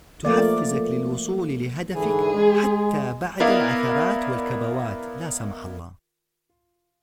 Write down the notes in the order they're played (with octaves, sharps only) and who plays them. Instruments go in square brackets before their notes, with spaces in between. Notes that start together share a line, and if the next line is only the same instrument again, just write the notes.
[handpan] F3 A3 A#3 D5
[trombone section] G#2 D3 E3 [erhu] G#4
[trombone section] G#3
[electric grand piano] B3 E4 A#4 D5 D#5 F5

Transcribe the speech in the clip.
تحفزك للوصول لهدفك حتى بعد العثرات والكبوات لا سمح الله.